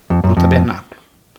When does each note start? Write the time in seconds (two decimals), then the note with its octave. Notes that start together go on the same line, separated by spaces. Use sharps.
0.10 F2
0.24 F#2
0.37 F2